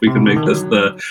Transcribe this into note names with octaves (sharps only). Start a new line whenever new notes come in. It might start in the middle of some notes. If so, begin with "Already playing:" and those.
C3
B2
D3
D#3
F#3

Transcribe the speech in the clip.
we can make this the